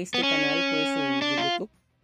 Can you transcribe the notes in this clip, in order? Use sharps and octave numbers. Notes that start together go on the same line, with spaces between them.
B3
C#4
D4
F4